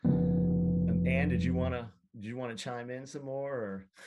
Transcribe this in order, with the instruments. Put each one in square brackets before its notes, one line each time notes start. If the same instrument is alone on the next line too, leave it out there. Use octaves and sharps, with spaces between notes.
[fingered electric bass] F1 C#3 F3 B3